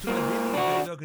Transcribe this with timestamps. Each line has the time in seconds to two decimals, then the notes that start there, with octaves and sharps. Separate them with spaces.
0.07 G#2 A#3
0.54 D4 F#4